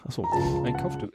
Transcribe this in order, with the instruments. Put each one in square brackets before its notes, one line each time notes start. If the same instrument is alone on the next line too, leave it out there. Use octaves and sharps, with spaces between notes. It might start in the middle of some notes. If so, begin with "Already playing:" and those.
[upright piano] A#5
C#2 C#3 F3 A5
F#5